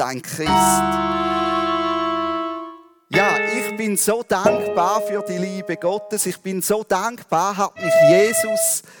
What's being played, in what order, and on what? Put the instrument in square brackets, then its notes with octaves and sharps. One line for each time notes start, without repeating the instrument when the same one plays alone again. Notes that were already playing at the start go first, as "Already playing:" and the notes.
[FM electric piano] D2 G3 [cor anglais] E4 [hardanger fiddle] F4 C#6 [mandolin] F#5 A#5
[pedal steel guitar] G#3 A4
[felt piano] G#3 G#4 D#5 E7
[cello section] E5